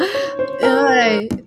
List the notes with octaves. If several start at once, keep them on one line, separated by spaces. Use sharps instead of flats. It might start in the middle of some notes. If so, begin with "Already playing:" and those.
Already playing: C5
C#5
C5
A#4
C5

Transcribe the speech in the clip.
因为